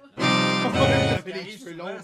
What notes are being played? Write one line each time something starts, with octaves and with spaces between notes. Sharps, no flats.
C3 F3 G3 D#4 C6 D6
F2 A2 C#3 D#5 F#5